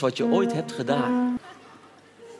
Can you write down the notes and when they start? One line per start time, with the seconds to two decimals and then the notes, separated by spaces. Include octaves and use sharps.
0.19 A#3
0.87 B3